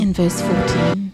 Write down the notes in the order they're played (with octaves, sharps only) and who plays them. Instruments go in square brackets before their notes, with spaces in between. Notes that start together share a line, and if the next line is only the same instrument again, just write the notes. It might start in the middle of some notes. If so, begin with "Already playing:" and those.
[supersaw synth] B2 E3 G3 A#3 D4 B5